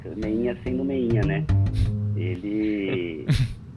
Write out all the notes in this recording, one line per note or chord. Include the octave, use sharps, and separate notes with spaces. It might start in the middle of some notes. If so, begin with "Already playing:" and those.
G3
F#2
A#2
D#3
G2
G#1
G#2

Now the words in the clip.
meinha sendo meinha, né? Ele.